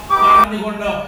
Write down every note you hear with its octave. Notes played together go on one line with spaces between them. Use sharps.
B3 D#4 G4 D6